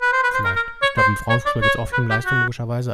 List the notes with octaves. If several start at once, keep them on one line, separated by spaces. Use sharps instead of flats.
B4
C5
B4
C5
A#4
A#4
C#5
C5
C#5
D5
C#5
B4
G4
F#4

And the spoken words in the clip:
vielleicht. Ich glaube, im Frauenfußball geht es auch viel um Leistung, logischerweise.